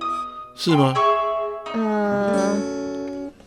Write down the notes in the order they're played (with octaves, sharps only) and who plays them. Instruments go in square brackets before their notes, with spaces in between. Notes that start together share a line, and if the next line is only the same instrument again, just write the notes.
[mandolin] D#6
G5 G#5 C6
G#4 E5 C#6
D#4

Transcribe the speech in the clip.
是吗？呃，